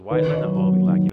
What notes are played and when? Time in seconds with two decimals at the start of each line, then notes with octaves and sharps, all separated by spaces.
0.11 D#3 B4
0.26 D#3
0.34 C#5
0.41 F#3
0.56 F#3
0.73 A#3
0.87 D#3